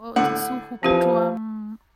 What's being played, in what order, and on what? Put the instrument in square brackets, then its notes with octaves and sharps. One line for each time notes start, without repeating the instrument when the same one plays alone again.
[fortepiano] A2 D3 [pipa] F#5
[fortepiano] E3 [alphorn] F3 [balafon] C4 G4 B4